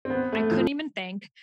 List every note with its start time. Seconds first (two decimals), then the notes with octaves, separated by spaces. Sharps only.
0.05 C4
0.10 B3
0.32 A3
0.51 F3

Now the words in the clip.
I couldn't even think.